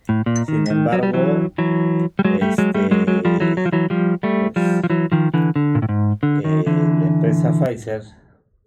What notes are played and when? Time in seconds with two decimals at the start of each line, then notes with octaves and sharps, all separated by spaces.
0.09 A2
0.26 A#2
0.48 D#3
0.70 D#3
0.92 F#3
1.03 G3
1.13 E3 F#3
1.58 E3 F#3
2.19 G3
2.25 F#3 G#3
2.41 G3 A3
2.58 F#3 G#3
2.74 G3 A3
2.91 F#3 G#3
3.07 F#3 G#3
3.25 F3 G3
3.40 E3 F#3
3.57 F#3
3.66 F3
3.72 E3 F#3
3.90 F3 G3
4.23 G3 A3
4.56 F3 G3
4.84 F3
4.90 E3 F#3
5.12 D#3 F3
5.34 D3 E3
5.56 D3
5.75 A#2
5.82 A2
5.89 G#2
6.23 D3
6.44 D#3
6.66 D3 E3